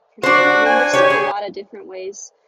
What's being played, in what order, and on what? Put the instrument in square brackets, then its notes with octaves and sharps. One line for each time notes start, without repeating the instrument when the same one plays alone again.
[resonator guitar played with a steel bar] D4 C5 [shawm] F#4
[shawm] G#5
[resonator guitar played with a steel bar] G4 C#5
G#4